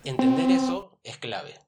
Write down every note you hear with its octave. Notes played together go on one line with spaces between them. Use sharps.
C4